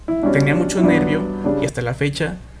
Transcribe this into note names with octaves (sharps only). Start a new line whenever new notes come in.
E4
B2 G3 C#4 D4
D4
E4
G2 F#3 B3 D4
C#3 G3 D4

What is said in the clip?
tenía mucho nervio y hasta la fecha